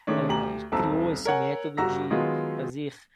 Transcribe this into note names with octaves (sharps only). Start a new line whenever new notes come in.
D#3 G#3 A3 C#4 D4
D2 G4 A#5 F#7
D#1 B1 C4 A5 A#5 E6
A#4 C#5 F#5 G#5
G1 G3 F#4 A#5 E6 A#6
D#3 F#3 G#3 B3 F4